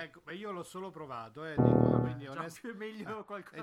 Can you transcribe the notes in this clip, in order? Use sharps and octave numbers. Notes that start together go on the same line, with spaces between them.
D#1 B2